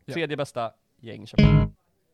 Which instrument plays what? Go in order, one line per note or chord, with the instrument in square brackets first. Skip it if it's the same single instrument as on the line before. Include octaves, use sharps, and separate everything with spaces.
[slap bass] G#1 G#3 [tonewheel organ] D3